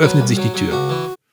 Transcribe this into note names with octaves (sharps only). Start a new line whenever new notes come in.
F#3 B4
C2
F#3
F#3
C#2 F#4
E3